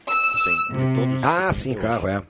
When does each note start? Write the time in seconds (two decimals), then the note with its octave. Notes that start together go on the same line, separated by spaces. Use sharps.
0.10 E6
0.73 C3